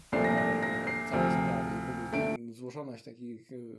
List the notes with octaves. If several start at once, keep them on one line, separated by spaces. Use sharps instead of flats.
C2 A#2 F3 A3 D4 C7
A#6
A#6
A#6
C7
D2 C3 F3
D3 A3 D7